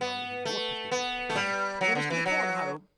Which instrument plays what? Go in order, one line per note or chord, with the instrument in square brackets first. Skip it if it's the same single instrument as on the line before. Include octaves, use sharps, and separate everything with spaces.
[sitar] B3
A3
B3
A3
G3
F#3
D3
E3
F#3